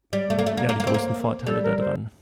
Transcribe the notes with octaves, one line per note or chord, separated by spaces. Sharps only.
G3 D5
A3
A#3
A3
A#3
A#3
A#3
C4
A#3
G3 A4
A#4
C5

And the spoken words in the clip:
ja, die größten Vorteile daran.